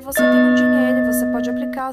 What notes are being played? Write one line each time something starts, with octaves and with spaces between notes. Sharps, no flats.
B3 D#5 A6